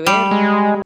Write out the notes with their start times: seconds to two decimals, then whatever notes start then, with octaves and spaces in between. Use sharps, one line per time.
0.06 G3
0.31 G#3